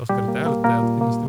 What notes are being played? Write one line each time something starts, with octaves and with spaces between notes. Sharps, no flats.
A#2 G3 G4
A#3
A#3
A#2 A#3 A#4
A#2
A#3